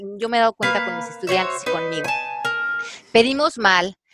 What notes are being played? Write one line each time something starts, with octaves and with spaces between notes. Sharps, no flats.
A#3 B4 F5
F#4 C5 C#5 E5
D#4 B4
G#5 A5
A#4